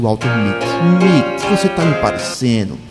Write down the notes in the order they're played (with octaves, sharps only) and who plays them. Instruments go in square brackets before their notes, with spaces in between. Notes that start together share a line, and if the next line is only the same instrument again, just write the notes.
[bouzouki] A#2 F3 A#3 C#4
A#2 F3 A#3 C#4
G3 C#4 F4
G3 C#4 F4
F3 G#3 C4
F3